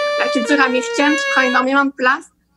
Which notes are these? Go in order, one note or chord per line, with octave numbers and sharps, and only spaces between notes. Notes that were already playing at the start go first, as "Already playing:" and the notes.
Already playing: D5
A#4
C#5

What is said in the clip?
la culture américaine qui prend énormément de place.